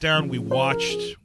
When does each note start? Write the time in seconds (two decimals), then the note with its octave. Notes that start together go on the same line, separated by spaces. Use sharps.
0.14 C#3 F3
0.51 C5
0.70 A#4
0.89 G#4